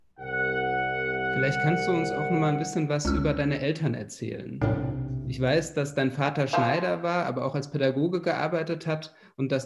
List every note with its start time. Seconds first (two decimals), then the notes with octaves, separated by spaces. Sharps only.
0.19 C2 F#5
3.05 C#2 C#4 E6
4.62 B1 A2 C3 D4
6.53 F3 C5 F5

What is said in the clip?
Vielleicht kannst du uns auch noch mal ein bisschen was über deine Eltern erzählen. Ich weiß, dass dein Vater Schneider war, aber auch als Pädagoge gearbeitet hat und dass